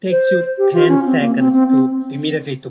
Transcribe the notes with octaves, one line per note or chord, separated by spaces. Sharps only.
C5
G4
F4
C#4
C4
A#3
C4
C4
C4